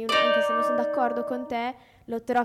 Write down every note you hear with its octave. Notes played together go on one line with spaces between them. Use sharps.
D#4 D5